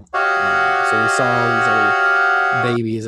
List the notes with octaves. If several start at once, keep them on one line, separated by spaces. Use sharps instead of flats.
F#4 G4 C#5 D#5 F5 F#5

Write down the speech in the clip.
Uh, so we saw all these other babies